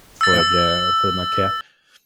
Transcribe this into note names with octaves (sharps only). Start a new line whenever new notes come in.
E6 A6